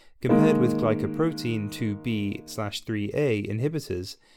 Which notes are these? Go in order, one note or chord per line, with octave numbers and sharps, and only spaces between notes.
D#3 G#3 A#3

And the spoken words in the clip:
compared with glycoprotein 2b/3a inhibitors